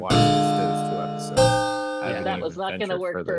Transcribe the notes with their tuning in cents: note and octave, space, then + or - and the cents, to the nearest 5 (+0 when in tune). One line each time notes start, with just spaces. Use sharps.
D3 +20 G#3 +0 F4 +10
D#4 -45 C5 -5 G5 +20